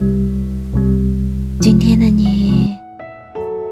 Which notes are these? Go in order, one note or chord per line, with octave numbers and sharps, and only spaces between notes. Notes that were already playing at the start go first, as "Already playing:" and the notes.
Already playing: C2 C3 G3
C2 C3 G3
C2 C3 F3
C3 F3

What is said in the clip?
今天的你